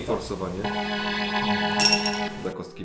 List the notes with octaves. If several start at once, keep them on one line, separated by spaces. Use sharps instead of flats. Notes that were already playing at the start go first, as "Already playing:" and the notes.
G#3 F#5 G#5 A5 B5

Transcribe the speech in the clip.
forsowanie. Mhm. Dla kostki